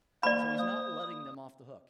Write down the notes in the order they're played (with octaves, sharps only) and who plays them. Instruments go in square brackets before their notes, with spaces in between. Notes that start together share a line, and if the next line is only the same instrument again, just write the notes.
[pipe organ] A#3 C5 [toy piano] D5 B5
[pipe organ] D#6